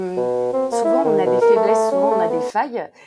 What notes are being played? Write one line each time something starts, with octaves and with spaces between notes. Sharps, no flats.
B2
C4
A#3
E4
D#3
B2
A#4
A3
A3
C#4
A3
B3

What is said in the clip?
souvent on a des faiblesses, souvent on a des failles,